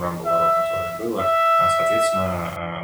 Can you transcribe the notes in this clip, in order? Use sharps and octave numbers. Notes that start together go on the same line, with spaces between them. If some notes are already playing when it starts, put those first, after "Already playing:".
E5
E5